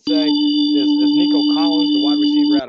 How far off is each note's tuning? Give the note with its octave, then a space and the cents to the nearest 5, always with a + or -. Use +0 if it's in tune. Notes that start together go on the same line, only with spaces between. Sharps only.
D4 +5